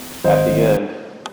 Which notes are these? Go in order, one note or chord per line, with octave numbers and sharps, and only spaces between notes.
G#1 C5 D#5
G#1